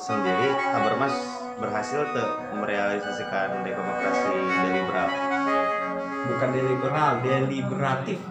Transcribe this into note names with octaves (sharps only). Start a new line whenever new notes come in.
C#4 D#6
F#4 B5
C#4 B5
C#4 C#6
F#4
F#6
C#4
B3 D#6
B3
B3
B3
F#4
B3
B3 D#6
D#4
B3
B3
B3
B3
B3 F#6
B3
B3
F#4
F#4
B3
C#4 C#6
C#6
C#4
D#5
C#4
F#4 F#5
F#4
B5
C#4
C#4 G#5
B5
C#4 G#5
C#4 F#5
G#4 D#5
G#4
C#4
C#4
G#4
C#4
C#4
G#4
G#4
G#4 G#5
G#5
B3
B3 D#6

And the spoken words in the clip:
sendiri Habermas berhasil te merealisasikan demokrasi deliberal Bukan deliberal, deliberatif.